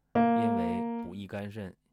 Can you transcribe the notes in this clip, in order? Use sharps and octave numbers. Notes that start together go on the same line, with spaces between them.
A#3